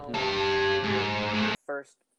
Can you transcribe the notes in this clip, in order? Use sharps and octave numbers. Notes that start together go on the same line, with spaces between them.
G4 A5
G#2
G#3 A3